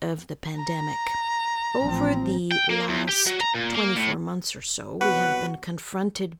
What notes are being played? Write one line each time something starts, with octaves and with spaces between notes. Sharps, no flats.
A#5
A1 F3 C4
G5
A#3
E2
G4
F#3
A#5
A#2
A#3
A2
C2 F#3 B3 F#4 B4 F#5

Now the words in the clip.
of the pandemic. Over the last 24 months or so, we have been confronted